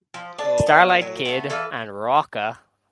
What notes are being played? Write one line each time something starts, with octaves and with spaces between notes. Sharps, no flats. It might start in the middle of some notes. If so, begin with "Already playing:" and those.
F3
D4 A5
B3 F5
F#3
A3 B3
E3 A4 B4 F5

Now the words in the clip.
Oh Starlight. Kid, and Ruaka